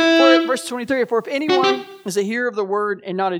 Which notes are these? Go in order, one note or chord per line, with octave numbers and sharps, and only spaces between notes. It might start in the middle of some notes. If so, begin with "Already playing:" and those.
Already playing: E4
F#4
G4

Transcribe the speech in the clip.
For verse 23, for if anyone is a hearer of the word and not a